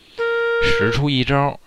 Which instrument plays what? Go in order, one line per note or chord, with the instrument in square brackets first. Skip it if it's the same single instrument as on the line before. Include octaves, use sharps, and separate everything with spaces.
[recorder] A#4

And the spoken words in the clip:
使出一招。